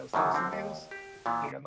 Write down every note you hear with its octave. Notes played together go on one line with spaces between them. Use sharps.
F#2 B2 D#3 E3
D3 C4
D#2
G4
A#2 E3 B3